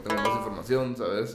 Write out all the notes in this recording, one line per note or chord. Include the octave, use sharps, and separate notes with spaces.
E3
C#4
G3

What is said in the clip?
tengo más información, ¿sabes?